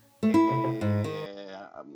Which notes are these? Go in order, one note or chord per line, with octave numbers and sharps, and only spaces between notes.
A3
E4
G#2
D#3